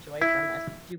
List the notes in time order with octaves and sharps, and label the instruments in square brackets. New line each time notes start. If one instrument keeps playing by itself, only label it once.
[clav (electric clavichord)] E4